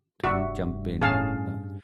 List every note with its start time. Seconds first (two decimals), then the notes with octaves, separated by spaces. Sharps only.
0.24 F1 G2 F#4 D5 E5
1.01 A2 C#4 G#4 F5 G#5 A5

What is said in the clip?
ถึงจำเป็น